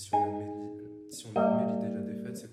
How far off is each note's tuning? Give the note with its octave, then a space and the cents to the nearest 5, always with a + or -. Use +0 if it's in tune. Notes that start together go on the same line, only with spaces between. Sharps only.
D#4 +0 G#4 +5 G#5 -30
G3 +0 A#3 -35 D#5 +30